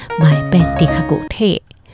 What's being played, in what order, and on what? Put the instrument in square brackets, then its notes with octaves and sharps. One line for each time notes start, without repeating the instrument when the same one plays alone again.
[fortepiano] A#4
C#5
[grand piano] C#3 [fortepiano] D#5
[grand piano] C#2 [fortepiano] D#5
[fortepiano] C#5
[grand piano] D#4 [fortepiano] D#5